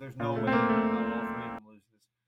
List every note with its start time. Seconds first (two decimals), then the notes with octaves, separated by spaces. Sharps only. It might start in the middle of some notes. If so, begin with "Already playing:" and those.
0.20 A#2
0.36 A3
0.47 C4
0.52 A#3
0.69 A3